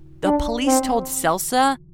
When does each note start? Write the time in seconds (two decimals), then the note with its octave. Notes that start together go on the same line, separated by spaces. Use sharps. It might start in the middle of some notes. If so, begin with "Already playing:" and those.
0.24 D4
0.66 C4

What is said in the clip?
the police told Celsa